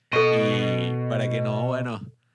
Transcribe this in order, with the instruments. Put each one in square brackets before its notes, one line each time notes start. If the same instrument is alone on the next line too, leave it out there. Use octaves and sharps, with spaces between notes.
[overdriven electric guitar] B2 D#5 [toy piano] A4 C#6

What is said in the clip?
Y para que no, bueno,